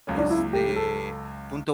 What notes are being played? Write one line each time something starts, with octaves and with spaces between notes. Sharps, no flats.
C#2 C#3 F#3 C#4
D4
E4
G4
A4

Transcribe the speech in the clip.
este, punto